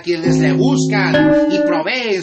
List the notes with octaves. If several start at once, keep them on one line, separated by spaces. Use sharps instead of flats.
D#3 C4 F#4
D4 D#4 D5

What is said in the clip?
quienes le buscan y proveen